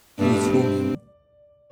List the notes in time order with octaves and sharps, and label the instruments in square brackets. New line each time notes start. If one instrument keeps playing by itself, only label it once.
[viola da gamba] G2 B2 A3
C4